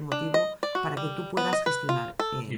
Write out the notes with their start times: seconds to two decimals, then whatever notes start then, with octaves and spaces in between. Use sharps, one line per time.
0.12 D4
0.34 D#5
0.63 D5
0.75 F#4
0.97 G3
1.37 B3
1.53 D#5
1.66 B4
1.89 F4
2.19 A4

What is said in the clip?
motivo para que tú puedas gestionar. eh, Y